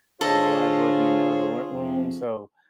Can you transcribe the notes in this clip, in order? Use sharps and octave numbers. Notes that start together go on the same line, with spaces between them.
D3 F4 G#4 A4 C5 C#5 D#5
F2 C3 F3